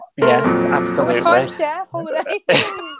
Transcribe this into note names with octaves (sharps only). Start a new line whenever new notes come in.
A3 A#4 C6
F2 A#2 F3 F#3